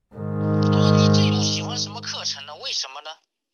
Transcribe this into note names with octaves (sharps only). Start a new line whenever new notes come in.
G#2 D#3